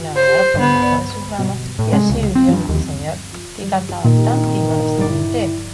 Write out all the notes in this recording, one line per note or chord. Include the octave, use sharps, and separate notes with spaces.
C5
B3
A2
G#3
C#2
C4
G2
D#2
A#2 D#3
E4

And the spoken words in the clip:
navegar por debajo de sus ramas y allí vivía un ruiseñor que cantaba tan primorosamente